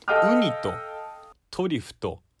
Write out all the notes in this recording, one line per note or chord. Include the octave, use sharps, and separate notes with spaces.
A4 D#5 F5 G5 D#6 F6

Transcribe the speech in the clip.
ウニとトリュフと